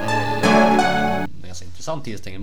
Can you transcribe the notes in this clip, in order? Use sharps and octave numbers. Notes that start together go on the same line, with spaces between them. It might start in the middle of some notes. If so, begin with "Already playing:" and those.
Already playing: A2 G#3 D4 G#5
A5
D3 F#3 A3 D4 G#5
F#5